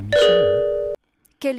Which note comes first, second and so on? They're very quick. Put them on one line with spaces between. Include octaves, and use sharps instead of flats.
D5 B4 A#4 G#4